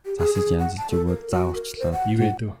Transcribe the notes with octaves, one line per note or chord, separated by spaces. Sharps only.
G4
G#4
G#4
F#5
A5
A4
A#4
F#4
A#4
C5
F#5
F#5